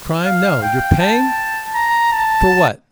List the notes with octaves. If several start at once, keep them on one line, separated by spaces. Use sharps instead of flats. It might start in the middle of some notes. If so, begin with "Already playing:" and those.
F5
G5
A5
A#5
A5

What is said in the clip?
crime? No. You're paying for what?